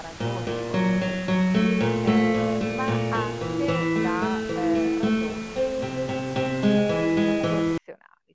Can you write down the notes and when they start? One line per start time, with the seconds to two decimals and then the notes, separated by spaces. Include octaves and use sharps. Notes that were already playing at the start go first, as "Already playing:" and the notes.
0.20 A#2
0.47 A#2
0.74 F#3
1.01 F#3
1.28 F#3
1.54 A3
1.81 A#2
2.07 A3
2.34 A#2
2.61 A3
2.88 A#2
3.15 A#2
3.41 E3
3.68 E3
3.96 A3
4.22 A3
4.49 E3
4.75 A3
5.03 A3
5.29 A3
5.56 C4
5.82 C3
6.09 C3
6.36 C3
6.63 G#3
6.89 E3
7.17 G#3
7.43 E3